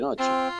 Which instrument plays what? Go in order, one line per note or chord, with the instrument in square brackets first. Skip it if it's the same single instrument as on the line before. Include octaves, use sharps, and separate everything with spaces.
[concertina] C4 [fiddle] F4